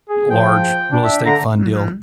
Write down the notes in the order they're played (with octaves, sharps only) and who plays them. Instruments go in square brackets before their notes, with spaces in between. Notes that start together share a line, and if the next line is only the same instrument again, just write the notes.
[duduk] G#4
[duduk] F3 [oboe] G5
[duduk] D4
[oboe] E5
[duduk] D3 [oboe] A#5